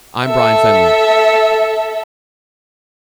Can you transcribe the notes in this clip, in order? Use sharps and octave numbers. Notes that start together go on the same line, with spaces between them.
A4 E5